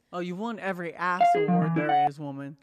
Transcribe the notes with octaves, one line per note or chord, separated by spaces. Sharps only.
F5
G#4
F3
E3
E4
F#5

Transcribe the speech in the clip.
Oh, you won every ass award there is, woman.